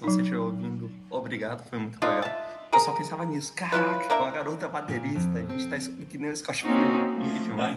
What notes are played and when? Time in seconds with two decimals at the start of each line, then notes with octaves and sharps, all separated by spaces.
0.04 F#3 D#4
2.02 D3 D4 D#4 F4
2.22 E5 A5
2.73 G#4 A#4 A#5
3.72 C#4 E4 F4 B4
4.10 A#3 D4 A#4 E5
4.88 A#2
5.15 F2
5.49 C4
6.63 A#3 C4 C#4 D#4 F#4
7.14 F3 A3